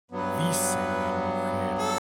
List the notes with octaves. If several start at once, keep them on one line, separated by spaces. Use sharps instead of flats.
G2 F#3 B3 B4
A4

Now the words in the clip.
dice la mujer.